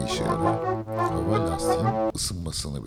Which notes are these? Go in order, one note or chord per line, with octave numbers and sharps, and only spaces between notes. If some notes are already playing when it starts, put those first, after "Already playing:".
Already playing: A2
F#4
E3
F4
A2
F4
A2 F#4
A2
F4
E3
E3 G#4
G4
A2
F#4
A2
G4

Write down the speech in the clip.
işe yarar? Hava lastiğin ısınmasını